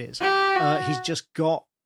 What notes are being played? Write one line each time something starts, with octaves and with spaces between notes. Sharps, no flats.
G4
F#4